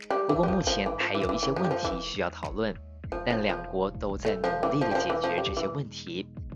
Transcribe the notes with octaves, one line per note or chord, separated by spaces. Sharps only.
G3
E3
G3
F3
F3
E3
F3
E3
E3
E3
F3
G3
F3
E3
F3
F3
F3
A3
F3
E3
F3
G3
F3
E3
F3
G3
E3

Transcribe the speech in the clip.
不过目前还有一些问题需要讨论，但两国都在努力的解决这些问题，